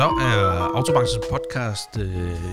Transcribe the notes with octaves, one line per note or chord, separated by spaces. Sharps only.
E4 C6
D6
B4
E6
E4 D6
B4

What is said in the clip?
Så er Autobankens podcast, øh,